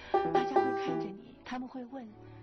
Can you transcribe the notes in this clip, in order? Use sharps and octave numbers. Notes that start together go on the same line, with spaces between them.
G4
E3
G4
A2 G4
E3